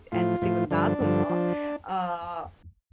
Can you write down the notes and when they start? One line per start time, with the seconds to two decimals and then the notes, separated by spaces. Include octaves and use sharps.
0.12 A2 F3 F4
0.42 A2 F3
0.71 G2 D3 F3 D4
1.00 G2 D3 F3
1.30 F3